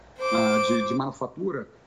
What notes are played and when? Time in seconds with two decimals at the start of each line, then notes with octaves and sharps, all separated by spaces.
0.18 C5 D6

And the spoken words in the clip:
ah, de, de, manufatura